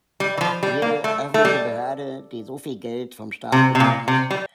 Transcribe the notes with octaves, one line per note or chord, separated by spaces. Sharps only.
G3
E3
F3
G3
A#3
A3
A3
G3
C3
C3
A#2
C3
G3